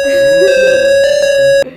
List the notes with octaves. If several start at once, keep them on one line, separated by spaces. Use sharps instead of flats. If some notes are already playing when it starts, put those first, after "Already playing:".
Already playing: C#5
C5
C#5
C#5
D5
C#5